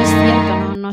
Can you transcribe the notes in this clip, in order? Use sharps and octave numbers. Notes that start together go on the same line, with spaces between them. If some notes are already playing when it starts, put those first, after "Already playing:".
Already playing: F#2 D#3 A3 D#4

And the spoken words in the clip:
es cierto, no, no